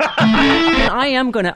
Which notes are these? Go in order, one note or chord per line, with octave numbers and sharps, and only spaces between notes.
A3
C#4 A4
E4
C4 C#5